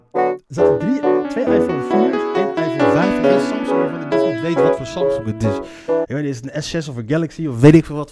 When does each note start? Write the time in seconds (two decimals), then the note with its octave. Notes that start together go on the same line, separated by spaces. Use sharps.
0.14 D3 F#3 B3 F#4
0.58 E2 D4
0.80 D4
1.03 D3 F#3 B3 D4 F#4
1.25 C#4
1.47 E2 B3
1.69 F#4
1.91 D3 F#3 B3 E4 F#4
2.13 G#4
2.35 C#3 F#4
2.57 E4
2.79 F#3 C#4 D4 G#4 B4
3.02 B3
3.24 C#3 C#4
3.68 F#3 C#4 G#4 B4
4.12 C#3 E4
4.56 F#3 C#4 G#4 B4
5.00 C#3
5.44 F#3 C#4 G#4 B4
5.88 E3 D4